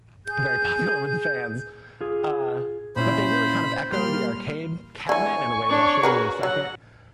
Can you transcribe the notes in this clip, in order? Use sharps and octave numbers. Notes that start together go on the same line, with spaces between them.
G#4 G6
F4 G#4
A#2 C#4 E4 C5 B5
G3 A#3 C6 F6
D3 E3 G#5 C#6
D4 C#5
F#4 G#4 A#4 B4
F#3 F#5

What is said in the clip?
very popular with the fans. Uh, but they really kind of echo the arcade cabinet in a way that I'll show you in a second.